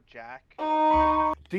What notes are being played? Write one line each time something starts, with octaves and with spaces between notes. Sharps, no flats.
D#4
B5 C#6 C#7